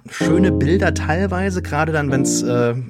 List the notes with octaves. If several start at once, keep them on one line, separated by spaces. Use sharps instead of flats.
F2 D#3 G#3 C4 D#4
A#2 F3 A#3 D4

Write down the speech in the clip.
schöne Bilder teilweise, gerade dann, wenn es äh,